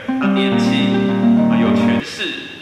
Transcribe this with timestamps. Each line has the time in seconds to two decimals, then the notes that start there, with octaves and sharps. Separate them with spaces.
0.08 C4
0.23 G3
0.36 G4
0.51 A#2
0.66 C4
0.79 G3
0.94 G4
1.08 A#2
1.23 A#3
1.37 D#3
1.51 C#4
1.65 G2
1.80 A#3